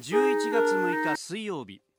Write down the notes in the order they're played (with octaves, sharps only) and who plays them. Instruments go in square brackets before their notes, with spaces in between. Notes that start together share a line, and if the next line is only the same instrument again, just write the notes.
[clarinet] D#4 [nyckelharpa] G#4
[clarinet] D4 [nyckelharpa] A#4
[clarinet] D#4